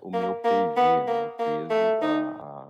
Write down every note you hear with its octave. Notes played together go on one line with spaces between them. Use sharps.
A#3
A#3
B3
A#3
A#3
A3
D#4